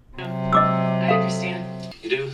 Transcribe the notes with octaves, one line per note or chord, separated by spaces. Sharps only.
C3 F#3
D#5 D6 E6
A4 F5